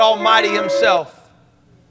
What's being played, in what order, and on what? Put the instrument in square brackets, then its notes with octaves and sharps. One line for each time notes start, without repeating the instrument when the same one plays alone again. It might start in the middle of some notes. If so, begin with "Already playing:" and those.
Already playing: [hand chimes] D5
[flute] G#4
F4
F#4
F4
E4
[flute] D#4 [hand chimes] C#5
[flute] F4